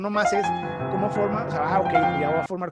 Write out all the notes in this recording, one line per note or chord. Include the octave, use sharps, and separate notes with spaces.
D#5
F5
G5
F2 G#5
G1
C3
G1
G1
G1
G1
F2
G1 G5
F5
F2 G5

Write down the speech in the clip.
nomás es cómo forma, o sea, ah, ok, pues ya voy a formar